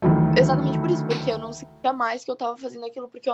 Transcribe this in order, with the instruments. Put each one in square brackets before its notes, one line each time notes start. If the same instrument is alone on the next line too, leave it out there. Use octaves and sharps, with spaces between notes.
[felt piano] D2 D#3 E3 F#3 A3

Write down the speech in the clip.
exatamente por isso, porque eu não sentia mais que eu tava fazendo aquilo porque eu